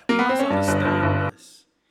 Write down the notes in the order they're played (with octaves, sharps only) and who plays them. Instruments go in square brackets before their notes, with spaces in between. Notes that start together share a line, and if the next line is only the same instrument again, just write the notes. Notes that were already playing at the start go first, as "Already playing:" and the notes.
[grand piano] A#3
B3
C4
C#4
[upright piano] G2 [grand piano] D4
[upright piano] G1
G1
G1